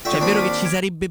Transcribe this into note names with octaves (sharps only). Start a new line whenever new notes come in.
D3 F4 E5 G5 C#6 D#6
D#2 C4 D4 B5
D6 F6 B6
G#6 D7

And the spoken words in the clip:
cioè, è vero che ci sarebbe